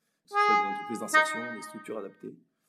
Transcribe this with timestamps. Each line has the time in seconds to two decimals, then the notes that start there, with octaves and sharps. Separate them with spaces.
0.33 G#4
1.14 D#4